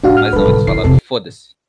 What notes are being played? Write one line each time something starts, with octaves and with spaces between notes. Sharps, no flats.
A2 D4 F#4 F5
F6
F3 G3 A4 B4
A2 D3
E4 C7
F1 C3 A4